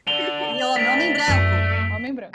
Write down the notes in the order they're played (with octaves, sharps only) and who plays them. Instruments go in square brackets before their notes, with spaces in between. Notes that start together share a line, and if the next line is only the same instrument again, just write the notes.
[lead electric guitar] D3 [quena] D5 [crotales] F7 G7
[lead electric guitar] D2 [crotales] B6 D7
[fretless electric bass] F#2 E3 [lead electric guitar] A3